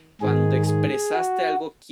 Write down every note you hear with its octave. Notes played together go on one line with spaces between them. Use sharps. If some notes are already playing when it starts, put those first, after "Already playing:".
G#2 D#3 G#4
G#4
F#4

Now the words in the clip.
cuando expresaste algo